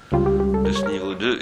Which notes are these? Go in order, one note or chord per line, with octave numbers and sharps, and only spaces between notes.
C#2 C#3 G3 F4
G4
G4
A4
A#4
C#5
A#4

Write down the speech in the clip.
de ce niveau 2